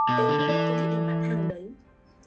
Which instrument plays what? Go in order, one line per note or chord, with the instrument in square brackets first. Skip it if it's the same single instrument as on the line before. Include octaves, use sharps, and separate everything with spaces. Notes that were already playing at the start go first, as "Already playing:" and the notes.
Already playing: [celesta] A5 D6
[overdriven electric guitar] B2
[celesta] A4
[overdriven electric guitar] D3
D3
[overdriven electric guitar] E3 [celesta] D5